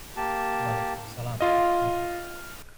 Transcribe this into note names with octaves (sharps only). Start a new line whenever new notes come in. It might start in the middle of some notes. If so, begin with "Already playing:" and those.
A#3 G4 A5
F4 D#5 F6